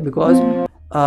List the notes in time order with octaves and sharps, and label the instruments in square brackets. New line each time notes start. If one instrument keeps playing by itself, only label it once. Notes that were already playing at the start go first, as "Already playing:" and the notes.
[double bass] F3 [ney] C4
[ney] A#3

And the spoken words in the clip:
बिकॉज़